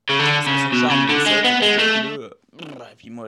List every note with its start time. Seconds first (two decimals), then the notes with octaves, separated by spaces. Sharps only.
0.09 C#3
0.19 D3
0.47 C#3
0.72 B2
0.90 C#3
1.09 D3
1.26 G#3
1.44 B3
1.62 G#3
1.79 A3